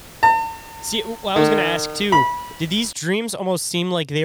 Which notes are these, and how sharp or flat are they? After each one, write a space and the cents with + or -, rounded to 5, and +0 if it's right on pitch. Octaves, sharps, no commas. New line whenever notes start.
A5 +45
D#3 -35
B5 -25